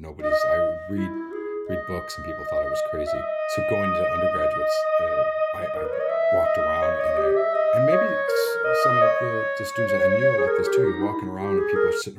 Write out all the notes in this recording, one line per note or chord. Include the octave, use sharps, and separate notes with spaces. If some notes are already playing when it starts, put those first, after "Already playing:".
D#5
E4
E4
G#4
D#5
E5
D#5
A#4
B4
C#5
D#5
E5
D#5
C#5
D#5
G4
E5
D#5
C#5
A#4
A#4
D#5
D#5
C#5
G#4
A#4
G4
D#4
E4
G4
G#4
A#4